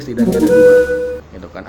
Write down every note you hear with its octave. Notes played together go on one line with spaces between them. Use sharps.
A#3
F#3
A#4
D#4
B4